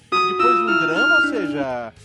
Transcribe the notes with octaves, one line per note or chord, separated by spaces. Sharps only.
F#4 D#6
F4 E6
E4 F6
D#4 F6
D4